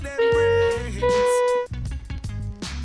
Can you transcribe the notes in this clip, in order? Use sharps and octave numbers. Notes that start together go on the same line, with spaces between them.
A#4
B4